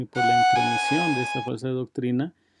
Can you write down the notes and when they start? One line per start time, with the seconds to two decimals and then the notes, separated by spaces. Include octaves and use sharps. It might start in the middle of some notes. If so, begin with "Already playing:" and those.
0.17 F#5
0.55 G#5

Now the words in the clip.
y por la intromisión de esta falsa doctrina,